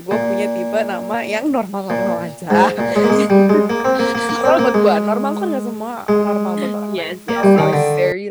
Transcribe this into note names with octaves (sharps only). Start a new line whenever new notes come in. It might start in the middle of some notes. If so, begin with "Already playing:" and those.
A#2
A#2
G#2
A#2
G#3
A#3
G#3
G3
G#3
A#3
C4
A#3
A#3
A#3
C4
A#3
G#3
G#3
A#3
G3
D#3
D3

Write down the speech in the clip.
gue punya tipe nama yang normal-normal aja. normal buat gue, normal kan gak semua normal buat orang lain. Yes, yes, Normal yes. is very